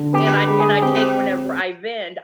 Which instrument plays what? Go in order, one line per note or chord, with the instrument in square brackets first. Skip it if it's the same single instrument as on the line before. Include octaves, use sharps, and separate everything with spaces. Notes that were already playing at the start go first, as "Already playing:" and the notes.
Already playing: [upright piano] D3
[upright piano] B3 [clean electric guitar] G4
[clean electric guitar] B4
[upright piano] G#3
[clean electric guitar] G#4
[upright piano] C4 [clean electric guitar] G4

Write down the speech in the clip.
and I and I take whenever I vend.